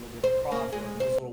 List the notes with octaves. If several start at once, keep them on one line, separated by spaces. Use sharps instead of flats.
C5
A#3
G#3
C5